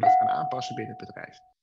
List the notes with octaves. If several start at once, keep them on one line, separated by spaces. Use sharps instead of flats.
F5 F#5